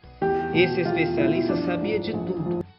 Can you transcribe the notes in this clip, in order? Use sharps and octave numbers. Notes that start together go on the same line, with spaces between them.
E2 G4
B2
E2 F4
B2 E4
A#1 D4
G#2 F3
A#1
F3